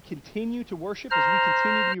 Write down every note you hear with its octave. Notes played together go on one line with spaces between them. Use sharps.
C5 A#5 F6